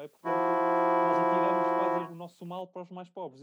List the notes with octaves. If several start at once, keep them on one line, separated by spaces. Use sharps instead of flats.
F3 E4 F#4